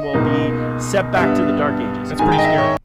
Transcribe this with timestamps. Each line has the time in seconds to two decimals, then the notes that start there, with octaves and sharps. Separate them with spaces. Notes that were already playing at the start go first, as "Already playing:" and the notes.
Already playing: D#5
0.13 C#2 B2 A#3 D#4
1.16 G2 G3 B3 E5
2.19 G#2 D#3 G#3 G#5
2.32 G5
2.38 D#5
2.44 E5
2.58 C#5